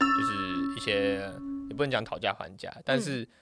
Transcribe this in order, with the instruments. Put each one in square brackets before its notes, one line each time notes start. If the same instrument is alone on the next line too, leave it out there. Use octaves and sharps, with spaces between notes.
[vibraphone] C#4 [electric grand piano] E6 A6